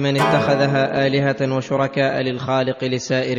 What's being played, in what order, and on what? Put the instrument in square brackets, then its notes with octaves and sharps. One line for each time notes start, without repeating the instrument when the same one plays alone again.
[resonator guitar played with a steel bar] D#3 E3 A3 G4 G#4 C#5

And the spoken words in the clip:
من اتخذها آلهة وشركاء للخالق لسائر